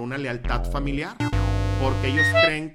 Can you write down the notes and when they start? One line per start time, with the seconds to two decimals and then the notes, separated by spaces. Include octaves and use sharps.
0.44 F1
1.20 A#2 D4
1.33 G#1 G2
2.17 A#6
2.34 E5